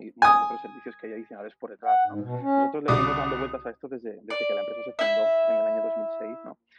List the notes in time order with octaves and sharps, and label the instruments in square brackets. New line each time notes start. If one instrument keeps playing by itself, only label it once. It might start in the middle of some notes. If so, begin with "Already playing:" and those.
[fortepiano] G#5 D#6
[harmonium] F#5
G#2
B2
C#4
[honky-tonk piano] C2 D3 F#4 D5 D6 D#6
[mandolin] D5
E4 E5